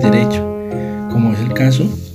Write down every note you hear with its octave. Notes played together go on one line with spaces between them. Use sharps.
G#3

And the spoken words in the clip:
derecho, como es el caso